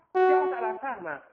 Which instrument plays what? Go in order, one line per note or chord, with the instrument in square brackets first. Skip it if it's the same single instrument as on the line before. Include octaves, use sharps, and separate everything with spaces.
[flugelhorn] F#4